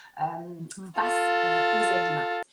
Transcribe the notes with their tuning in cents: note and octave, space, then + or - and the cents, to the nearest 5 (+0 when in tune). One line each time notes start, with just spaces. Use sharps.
F4 +10 A4 +10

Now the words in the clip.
euh, mm-hmm. face euh, aux aliments.